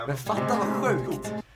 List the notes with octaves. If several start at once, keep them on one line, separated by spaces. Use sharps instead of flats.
G3
C3 G#3
G#3